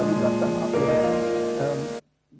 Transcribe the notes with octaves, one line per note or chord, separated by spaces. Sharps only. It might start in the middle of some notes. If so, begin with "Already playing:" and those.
Already playing: A#2 F3 G#3 G#4
A#2
F3
A#2 A#3 A#4
D#4 D#5
F3 F4 F5